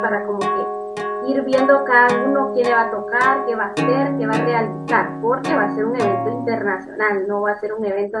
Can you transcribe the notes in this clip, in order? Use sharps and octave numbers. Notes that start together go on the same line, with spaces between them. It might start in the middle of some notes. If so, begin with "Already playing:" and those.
Already playing: G#3 F#4
G#3 F#4
G#3 F#4
G#3
F#4
G#3 F#4
G#3 F#4
G#3 F#4
D#3 F#3 C#4
D#3 F#3 C#4
D#3 F#3 C#4
D#3 F#3 C#4
A#2 A#3 C#4